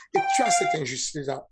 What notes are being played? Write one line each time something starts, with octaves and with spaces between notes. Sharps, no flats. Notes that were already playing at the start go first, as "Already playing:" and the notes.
G5
F5